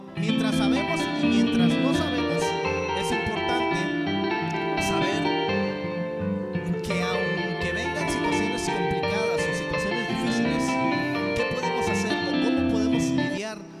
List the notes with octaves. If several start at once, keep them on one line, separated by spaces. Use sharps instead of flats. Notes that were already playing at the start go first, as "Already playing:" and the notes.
E3
A3 C4
E2 C4 E4
E4 G4
E3 E4
D4 F4
F2 A#3 D4
A#3 D4
E3
C4 E4
F2 D4 F4
A#4 D5
E3
G4 A#4
F2 A4 C5
G4 A#4
E3
F4 A4
F2 E4 G4
E4
E3 D4 F4
G2 E4 G4
G4
F4 A4
E3
E4 G4
G2 E4 G4
D4 F4
E3
G4 A#4
G2 A4 C5
F3
G2
F3
E2 A#4 D5
D5
A4 C5
E3
F4 A4
E2 A4 C5
F4 A4
E3 E4
D4 F4
A#4
G2 F4 A4
D3 F3 G4 A#4
G2 A#4 D5
D3 F3 A4 C5
D2 A4 C5
F4 A4
C3 F3 A3 C4
A#3 D4
D2 C4 E4
C4 E4
C3 F3
D4 F4
G2 A#4 D5
A4 C5
F3
G4 A#4
G2 F4 A4
D4 F4
F3
C4 E4
F2
C3 E3
D4